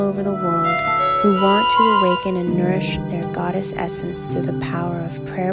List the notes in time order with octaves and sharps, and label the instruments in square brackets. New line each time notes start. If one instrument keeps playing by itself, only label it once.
[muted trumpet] E5
[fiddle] F5
C#5
B5 F6
[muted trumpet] C6
[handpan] D3 E3 G3 A#3 D#4
C3 G4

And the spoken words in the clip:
over the world who want to awaken and nourish their goddess essence through the power of prayer